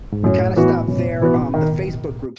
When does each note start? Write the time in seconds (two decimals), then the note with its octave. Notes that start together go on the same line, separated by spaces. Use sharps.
0.13 G#2
0.24 F#2 A2
0.56 E3 B3 F#4
0.88 F#2 B2
1.21 E3 B3 F#4
1.54 D#3